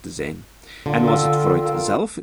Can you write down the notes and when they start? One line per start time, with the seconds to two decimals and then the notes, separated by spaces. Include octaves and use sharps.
0.86 D3 F4
1.07 F4 G5 E6
1.65 A#3 F4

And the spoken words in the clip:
te zijn. En was het Freud zelf